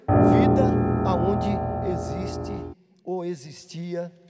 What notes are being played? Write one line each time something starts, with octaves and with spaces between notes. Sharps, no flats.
E1 A#1